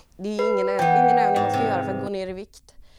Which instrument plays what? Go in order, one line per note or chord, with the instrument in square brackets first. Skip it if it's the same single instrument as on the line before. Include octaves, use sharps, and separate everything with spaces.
[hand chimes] B4
[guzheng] E3 B3 [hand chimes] G5
[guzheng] G#2
C3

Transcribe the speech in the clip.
det är ingen, ingen övning man ska göra för att gå ner i vikt.